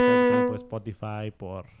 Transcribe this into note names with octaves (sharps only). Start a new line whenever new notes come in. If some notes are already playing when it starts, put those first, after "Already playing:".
Already playing: B3